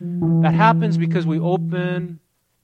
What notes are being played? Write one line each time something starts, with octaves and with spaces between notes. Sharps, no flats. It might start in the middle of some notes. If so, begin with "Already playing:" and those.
Already playing: F3
E3